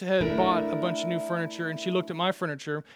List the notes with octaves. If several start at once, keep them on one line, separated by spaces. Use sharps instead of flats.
A3 D4 E4 A4 A#4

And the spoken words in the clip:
had bought a bunch of new furniture and she looked at my furniture